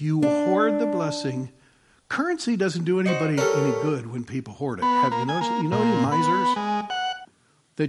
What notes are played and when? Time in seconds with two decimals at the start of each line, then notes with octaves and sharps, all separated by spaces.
0.22 D4
3.06 D#4 F#4 C5
3.38 G3 A3 C#4 A4 A#4
4.82 B3
5.11 A#3
5.29 G#5
5.41 A#3
5.72 A#2
6.12 B3
6.56 G#3
6.90 F#5